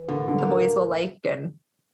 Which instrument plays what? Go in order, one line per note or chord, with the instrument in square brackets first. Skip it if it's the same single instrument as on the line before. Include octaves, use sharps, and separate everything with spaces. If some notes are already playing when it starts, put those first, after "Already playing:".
Already playing: [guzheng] E3
[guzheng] A2 [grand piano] D3
[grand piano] D3
[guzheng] A#3